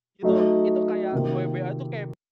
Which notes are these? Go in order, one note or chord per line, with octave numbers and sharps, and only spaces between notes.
F#3 A3 D#4 F#4
C3 D#3 A#3 F4